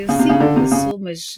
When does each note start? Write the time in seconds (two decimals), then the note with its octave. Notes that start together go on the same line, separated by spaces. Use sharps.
0.09 C#3
0.19 C3
0.29 C#3
0.40 D3
0.56 C3
0.71 C#3